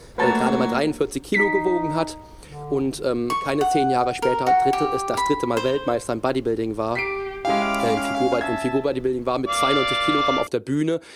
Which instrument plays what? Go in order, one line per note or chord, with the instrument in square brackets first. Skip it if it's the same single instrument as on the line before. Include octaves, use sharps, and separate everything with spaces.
[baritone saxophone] F#3 [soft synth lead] A3 [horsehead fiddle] A#3 [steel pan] B4 A5 A#5
[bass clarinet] D#4 [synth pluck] B6
[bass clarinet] D3
[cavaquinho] C#6
F#5
A#4
F#4
G4
B5
C5
[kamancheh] G4 [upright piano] B6 C7 D7
[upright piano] G#3 E4 G4 [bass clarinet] C#4 [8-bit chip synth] F5 [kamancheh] B5 D6
[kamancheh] E5 A5 [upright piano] G#6
[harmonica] D5 F5 D6